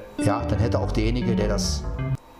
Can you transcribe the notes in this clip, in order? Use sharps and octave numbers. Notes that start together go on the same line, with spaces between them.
D4
E2
G2
F#1
F#3
G1
D2
A1
C3